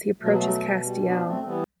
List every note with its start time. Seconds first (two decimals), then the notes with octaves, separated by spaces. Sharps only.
0.22 B2 F#3 A3
0.29 B3
0.36 F#3 A3
0.83 G3
1.05 B3 D4
1.25 A3 C4
1.45 E3 G3 B3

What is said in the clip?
he approaches Castiel,